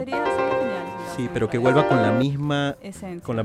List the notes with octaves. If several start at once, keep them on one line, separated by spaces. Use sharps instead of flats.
F4 A#4
G4 C5
G4 C5
G4 C5
F4 A#4
D4 G4
C4 F4
D4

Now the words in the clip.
Sería, sería genial si lo Sí, pero que vuelva con la misma esencia, con la